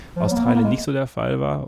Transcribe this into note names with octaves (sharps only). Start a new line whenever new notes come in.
F3
F#3
B3
A#3
B3
A#3
G#3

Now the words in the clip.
Australien nicht so der Fall war.